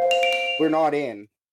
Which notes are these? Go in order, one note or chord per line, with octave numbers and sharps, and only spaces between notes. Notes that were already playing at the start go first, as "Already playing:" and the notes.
Already playing: C5 F5
F7
D7
F7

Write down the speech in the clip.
we're not in